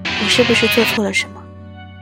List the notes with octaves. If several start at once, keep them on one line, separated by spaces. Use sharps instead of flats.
E2 G3
F#3
C3 A#3
G#3
C3 B3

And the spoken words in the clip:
我是不是做错了什么？